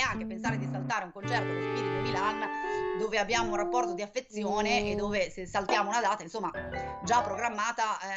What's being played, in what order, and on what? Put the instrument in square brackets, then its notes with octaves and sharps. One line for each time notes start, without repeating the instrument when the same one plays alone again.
[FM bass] A3
[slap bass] C#3 B3
[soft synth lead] B2 [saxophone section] D4 [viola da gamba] G4 A4
[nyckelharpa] G#4
A5
[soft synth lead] F#4 [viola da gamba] G#4
[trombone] F4
G#3
[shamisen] F4 F#5 A5
[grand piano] B1 E2 A6 [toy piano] D5
[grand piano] D1 B4 B6 [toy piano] C5 G5
[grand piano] B5
G1 E4 C#6
[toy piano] D5 D#5 G#5
[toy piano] F5 F#5 [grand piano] D6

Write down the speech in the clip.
anche pensare di saltare un concerto allo Spirit de Milan dove abbiamo un rapporto di affezione e dove se saltiamo una data, insomma, già programmata,